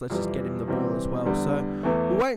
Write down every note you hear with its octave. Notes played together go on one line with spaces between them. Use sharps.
F2 C3 E3 G3
C3 E3 G3 C4
E2 D3 G3
E2 E3 A3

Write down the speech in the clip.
let's just get him the ball as well. So we'll wait